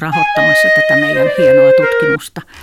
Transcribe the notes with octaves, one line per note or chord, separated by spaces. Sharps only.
G#5
D#5
C5
D5
C5
A#4